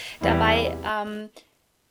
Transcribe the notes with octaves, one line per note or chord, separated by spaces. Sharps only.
E2 C3 E3 G3